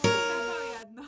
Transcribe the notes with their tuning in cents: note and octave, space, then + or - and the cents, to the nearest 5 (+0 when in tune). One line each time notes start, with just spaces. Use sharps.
A#4 +0 C#5 +0